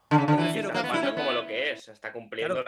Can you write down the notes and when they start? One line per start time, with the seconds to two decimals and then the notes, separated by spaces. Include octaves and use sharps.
0.11 D3
0.18 C#3
0.28 D3
0.38 E3
0.74 A#3
0.84 B3
0.94 E4
1.03 C#4
1.17 B3